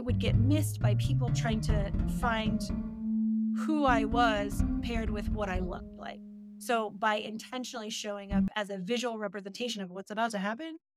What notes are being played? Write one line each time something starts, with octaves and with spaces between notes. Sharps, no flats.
G2
A2
G#2
A#2
C3
D3
D#3
D#3
E3
F#3
F3
G#3
G#3
A3
C#4
C#4
C#4
B3
C4
A#3
A#3
A3
G#3
A3
G#3
G3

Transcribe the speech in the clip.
would get missed by people trying to find who I was paired with what I looked like. So, by intentionally showing up as a visual representation of what's about to happen,